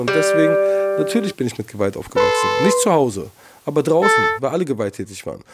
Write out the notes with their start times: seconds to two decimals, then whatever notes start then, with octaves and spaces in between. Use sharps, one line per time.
0.08 G3
2.16 A4 B4 C6
4.03 A4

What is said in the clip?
Und deswegen, natürlich bin ich mit Gewalt aufgewachsen. Nicht zu Hause, aber draußen, weil alle gewalttätig waren.